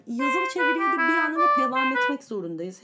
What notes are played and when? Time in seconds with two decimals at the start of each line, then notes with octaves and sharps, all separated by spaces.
0.20 C5
0.59 B4
0.79 G4
0.98 E4
1.37 D5
1.76 C5
1.95 B4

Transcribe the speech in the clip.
Yazılı çeviriye de bir yandan hep devam etmek zorundayız.